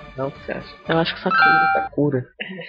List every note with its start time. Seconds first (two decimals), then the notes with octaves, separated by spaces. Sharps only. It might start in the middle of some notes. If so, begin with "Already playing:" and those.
1.31 E6
1.34 G6
1.38 F6
1.42 G5